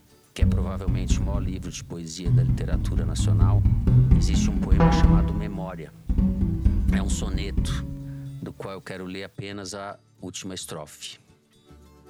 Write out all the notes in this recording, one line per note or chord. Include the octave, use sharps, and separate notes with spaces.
F#2
A#2
C#3
C#3
B2
A#2
G#2
G#2
G#2
G#2
A#2
B2
E3
G#3
F#3
D#3
E3
D#3
E3
E3
F#3
E3
G#3
F#3
E3
D#3
C#3